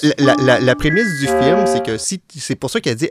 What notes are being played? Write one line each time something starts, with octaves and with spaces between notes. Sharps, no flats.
D4 D6
G#6 B6
D#2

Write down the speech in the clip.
la, la- la- la prémisse du film, c'est que si c'est pour ça qu'elle dit